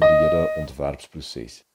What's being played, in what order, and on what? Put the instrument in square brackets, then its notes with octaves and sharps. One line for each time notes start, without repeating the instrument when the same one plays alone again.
[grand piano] D#5